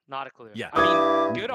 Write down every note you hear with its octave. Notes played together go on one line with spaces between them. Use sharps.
G2 E4 D6 D#6 G#6